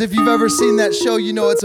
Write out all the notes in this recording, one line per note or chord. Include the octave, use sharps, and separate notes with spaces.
D4 D#6
F4 G#4
F4
A#4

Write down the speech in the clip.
if you've ever seen that show, you know it's